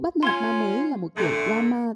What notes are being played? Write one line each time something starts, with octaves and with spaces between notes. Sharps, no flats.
C#4 F4 C6 G#6
A#2 D3 A3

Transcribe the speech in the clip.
bắt nạt ma mới là một kiểu drama